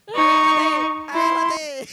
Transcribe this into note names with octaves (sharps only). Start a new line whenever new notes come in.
D#4 C#6
E4 C6